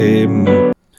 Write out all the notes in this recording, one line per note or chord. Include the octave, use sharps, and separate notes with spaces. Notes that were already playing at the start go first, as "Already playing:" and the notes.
Already playing: C#3 F#3 A3 C#4
D3 F#3 B3 B4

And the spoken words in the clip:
em,